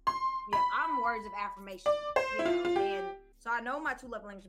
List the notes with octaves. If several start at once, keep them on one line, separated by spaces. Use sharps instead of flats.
C6
B5
D5
C5
E4
F4
F4
G4